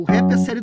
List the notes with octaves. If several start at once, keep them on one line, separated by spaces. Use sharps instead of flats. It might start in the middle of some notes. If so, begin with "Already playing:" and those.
F#2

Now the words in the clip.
o rap, a série